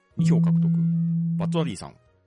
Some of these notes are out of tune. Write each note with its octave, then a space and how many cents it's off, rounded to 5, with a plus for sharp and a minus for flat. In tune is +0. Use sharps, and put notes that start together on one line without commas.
E3 +25